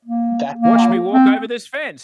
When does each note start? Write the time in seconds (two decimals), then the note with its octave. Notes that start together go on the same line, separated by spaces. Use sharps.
0.05 A#3
0.59 A#3
1.13 C4